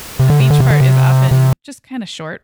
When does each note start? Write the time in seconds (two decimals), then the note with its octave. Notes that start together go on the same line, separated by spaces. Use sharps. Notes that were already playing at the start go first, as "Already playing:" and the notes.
0.19 C3
0.30 D3
0.40 C3
0.50 D3
0.60 C3
0.70 D3
0.81 C3
1.31 C3